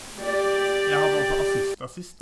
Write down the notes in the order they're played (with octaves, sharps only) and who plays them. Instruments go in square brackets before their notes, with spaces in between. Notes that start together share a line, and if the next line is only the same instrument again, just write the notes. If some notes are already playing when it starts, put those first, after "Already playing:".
[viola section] G4 D5